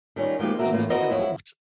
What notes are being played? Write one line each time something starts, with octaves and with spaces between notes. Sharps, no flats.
D#3 G3 C#4 F4
D#3 F3 G#3 A#3 G4
A#3 C4 E4 F#4 A#4 E5
A2 A#3 C#4 F4
C4 E4 F#4 A#4 B4 D#5
F2 E4 C#5 F#5